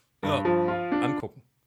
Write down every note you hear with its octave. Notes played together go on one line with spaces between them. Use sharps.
G2
F3
F4
D4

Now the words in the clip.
Ja. Angucken.